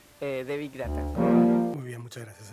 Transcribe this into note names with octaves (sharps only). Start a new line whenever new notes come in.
D2
F3 G3 A#3